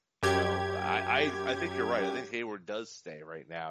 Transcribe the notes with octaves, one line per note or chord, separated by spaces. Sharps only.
F#2 G4 G#6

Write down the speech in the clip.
You know, I, I I think you're right. I think Hayward does stay right now.